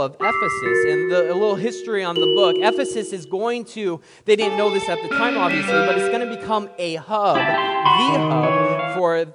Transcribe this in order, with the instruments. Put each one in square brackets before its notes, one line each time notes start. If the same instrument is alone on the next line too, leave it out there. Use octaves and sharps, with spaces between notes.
[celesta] G4 D6 E6 B6 C7 F7
F#4 A#4 A6 C#7
E4 F#4 A#4 F7 F#7
[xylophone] G4 G#5 [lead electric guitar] A4
[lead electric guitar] C#4 D4 [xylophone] F6
[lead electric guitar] G3 [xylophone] B6 E7
[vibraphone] G4 F5 [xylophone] B4 F6
[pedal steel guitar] E4 G4 E5 A5
G4 C6
F#4 B5 C6
D#3
E3 C#5
F5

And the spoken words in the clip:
of Ephesus. And the, a little history on the book Ephesus is going to, they didn't know this at the time, obviously, but it's going to become a hub, the hub, for